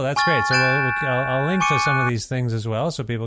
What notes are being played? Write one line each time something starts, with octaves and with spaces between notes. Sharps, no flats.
G#5 C#6 F6 A6
F#6 G6 A6 D7 E7
G#5 C#6 D6 C#7 D#7
F#6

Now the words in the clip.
That's great. So we'll, we'll I'll, I'll link to some of these things as well, so people